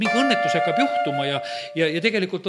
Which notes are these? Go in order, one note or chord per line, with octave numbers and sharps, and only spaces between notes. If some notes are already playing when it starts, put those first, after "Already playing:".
D5 F5